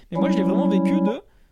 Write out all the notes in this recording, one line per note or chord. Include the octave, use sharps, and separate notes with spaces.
F#3 G3 C#4 E4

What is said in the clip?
Mais moi, je l'ai vraiment vécu de.